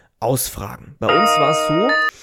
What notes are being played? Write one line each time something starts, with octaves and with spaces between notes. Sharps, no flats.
D#4 A#4 F5 D#6
A6